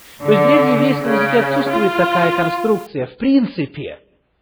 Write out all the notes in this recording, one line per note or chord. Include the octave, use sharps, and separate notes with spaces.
D3
C#3
F4